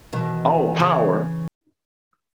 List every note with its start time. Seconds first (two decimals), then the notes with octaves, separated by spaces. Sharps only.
0.13 B2 D#3 E3
0.80 C#3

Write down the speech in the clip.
all power,